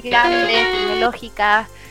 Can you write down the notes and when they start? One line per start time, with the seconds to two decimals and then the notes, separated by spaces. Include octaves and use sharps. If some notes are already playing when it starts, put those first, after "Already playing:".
0.13 C#5
0.24 F4
0.33 C#5
0.44 G#4
0.53 F#4 A#4
0.75 G#4